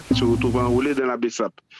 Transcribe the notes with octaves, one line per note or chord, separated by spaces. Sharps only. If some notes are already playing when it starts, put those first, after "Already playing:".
B1 A2 B3 C4